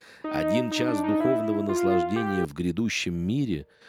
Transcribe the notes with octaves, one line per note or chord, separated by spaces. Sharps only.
D#4
D#4
D4
D#4
E4
F4
G4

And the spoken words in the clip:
один час духовного наслаждения в грядущем мире